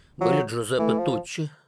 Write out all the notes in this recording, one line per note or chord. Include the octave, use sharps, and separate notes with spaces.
F3 F#3
E3 A3
F3